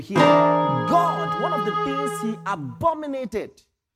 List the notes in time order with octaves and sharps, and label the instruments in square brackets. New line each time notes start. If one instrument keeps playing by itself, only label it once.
[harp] E3 A#5 [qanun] D4 A#4 C5 [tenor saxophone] G#4